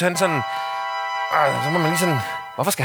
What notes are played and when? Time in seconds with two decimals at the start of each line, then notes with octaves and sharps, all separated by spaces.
0.15 A#4 E5 G5 B5 C#6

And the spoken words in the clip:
han sådan, ah, så må man lige sådan, hvorfor skal